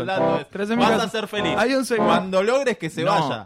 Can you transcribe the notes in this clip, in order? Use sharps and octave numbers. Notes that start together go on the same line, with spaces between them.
C3 E3 G3
F#2 D#3 G3
E2 B2 G#3
C#3 F3 G#3